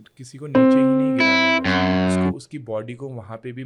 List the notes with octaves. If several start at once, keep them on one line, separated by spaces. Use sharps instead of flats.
C4
E4
F#2